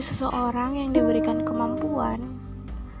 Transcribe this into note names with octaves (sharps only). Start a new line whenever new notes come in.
D#4